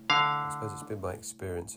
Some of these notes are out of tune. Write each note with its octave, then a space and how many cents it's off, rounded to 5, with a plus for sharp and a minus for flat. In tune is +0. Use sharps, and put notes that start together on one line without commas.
D3 -5 F5 +0